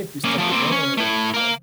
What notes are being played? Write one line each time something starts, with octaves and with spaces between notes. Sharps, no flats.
A#3 C#4
F3 A3
A#3 C4
C#4
A3 E4
A#4 F5